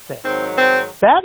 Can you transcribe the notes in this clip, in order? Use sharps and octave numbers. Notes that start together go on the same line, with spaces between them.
G#2 D#3 F#3 C4
C4